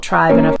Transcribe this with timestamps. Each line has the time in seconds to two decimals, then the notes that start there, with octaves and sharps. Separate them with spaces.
0.30 A#3 C#4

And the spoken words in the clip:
tribe. And of